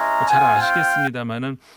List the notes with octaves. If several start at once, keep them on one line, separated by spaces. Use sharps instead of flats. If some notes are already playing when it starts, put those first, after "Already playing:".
Already playing: G#3 C#4 E4 A#5
C4 F4 F#5 G#5
F5 G5